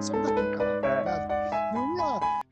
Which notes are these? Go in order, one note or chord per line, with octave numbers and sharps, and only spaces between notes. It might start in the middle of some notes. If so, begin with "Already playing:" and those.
Already playing: G#2 G#3 C#4
A4
A4
B4
B4 D5
C#5 E5
D5 F#5
D5 F#5
E5 G#5
G#5 B5
G#5 B5
G#5 B5